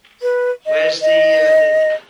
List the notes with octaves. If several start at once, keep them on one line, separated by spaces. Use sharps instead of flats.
B4
D#5
D#5